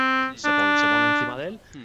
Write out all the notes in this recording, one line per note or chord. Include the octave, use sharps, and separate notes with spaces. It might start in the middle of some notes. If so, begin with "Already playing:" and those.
Already playing: C4
D4